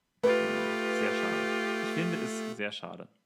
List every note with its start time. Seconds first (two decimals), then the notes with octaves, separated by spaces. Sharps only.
0.23 A3 F4 G4 B4